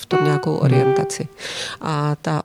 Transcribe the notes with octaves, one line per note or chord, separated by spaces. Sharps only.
F#4
G4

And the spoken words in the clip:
v tom nějakou hmm. orientaci. A ta